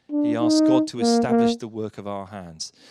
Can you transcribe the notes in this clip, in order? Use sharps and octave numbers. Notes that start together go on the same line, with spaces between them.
D4
D#4
A#3
A#3